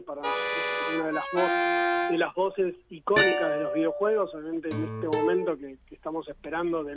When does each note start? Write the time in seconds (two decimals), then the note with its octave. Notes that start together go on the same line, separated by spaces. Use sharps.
0.25 G#4 B4 D5
1.13 C#5
1.37 F4 G5
3.16 D5 F#5 A#5
4.71 A2
5.13 A4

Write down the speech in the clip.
Para, es una de las voces de las voces icónicas de los videojuegos, obviamente en este momento que, estamos esperando de